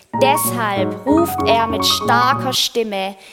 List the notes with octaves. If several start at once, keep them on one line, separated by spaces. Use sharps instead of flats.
A#2 G#3 A#5
A#5
C#6
A#2 F#3
G#2 F#3
F#2 C#3 G#3 A#5
D#6
F#5
F#2 C#3 G#3 C#6
A#5
C#6
F#2 F#3
C#6
D#6
A#2 G#3 C#6
G#5
C#6
A#2 F#3 D#6